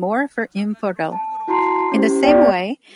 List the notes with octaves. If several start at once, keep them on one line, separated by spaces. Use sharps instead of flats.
A5
E4 F#4 A5 A#5 C6 C7
C#4 E4 G4 C5
B3 C5 D5 G5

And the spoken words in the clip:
more infertile. In the same way,